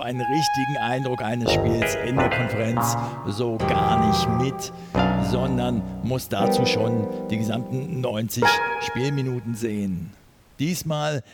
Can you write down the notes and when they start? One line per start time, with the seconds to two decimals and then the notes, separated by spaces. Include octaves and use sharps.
0.16 G#5
1.46 G1 D#2 A#5
1.82 G#4 A#4 B4 D#5 E5
2.16 G1 F2 C3 D4 B4
2.31 B4 C5 E5 F5
2.77 A#2 C#3
3.60 E1 D#3 F3 G#3 G4
4.95 B1 F#2 D4 F5
6.39 F3 G3 B3 D#4 A#4 D5
8.42 A#4 G#5